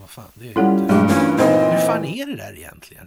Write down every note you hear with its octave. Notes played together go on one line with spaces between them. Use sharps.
G3 C#4 E4 F4 A4 F#5
G2 A#2 F#3 G#3 A3 G4
E3 A#3 C#4 F4
A#2 C4 D#4 B4 C5 D#5